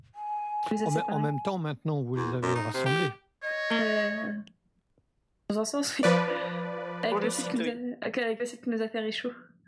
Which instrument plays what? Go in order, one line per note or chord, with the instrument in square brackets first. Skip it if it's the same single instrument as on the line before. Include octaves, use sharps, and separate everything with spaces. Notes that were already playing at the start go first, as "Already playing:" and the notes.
[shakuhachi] G#5
[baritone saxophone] E2
F#2
D#4
C3
G4
[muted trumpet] C#5 [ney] D#5
[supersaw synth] F3 B4 D5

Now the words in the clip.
euh, En, même temps, maintenant, vous les avez rassemblés. Euh, dans un sens, oui. Avec le, site qui nous a, avec le site qui nous a fait Richaud.